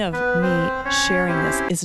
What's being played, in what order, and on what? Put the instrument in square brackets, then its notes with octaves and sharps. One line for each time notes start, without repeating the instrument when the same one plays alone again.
[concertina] B3 B4
C4 C5
C#4 C#5
C4 C#4 E4 G4 C5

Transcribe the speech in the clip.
of me sharing this is